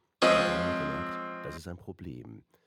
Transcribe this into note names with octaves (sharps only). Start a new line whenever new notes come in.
F3 G#3 C4 C#4